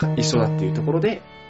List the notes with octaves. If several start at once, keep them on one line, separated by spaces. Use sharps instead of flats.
D#3
D#3
D#3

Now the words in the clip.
一緒だっていうところで、